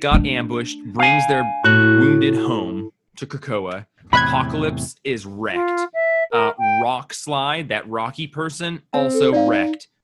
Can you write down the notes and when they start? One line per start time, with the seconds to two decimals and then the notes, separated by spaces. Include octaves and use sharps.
0.12 A3 D4
0.99 F5 G#5
1.64 A2 F#4
4.13 E2 A2 C3 B5 F#6 G#6
5.53 F4
5.94 E5
6.31 A#4
6.59 G5
8.94 C4
9.14 A4
9.33 D#4 D5 F5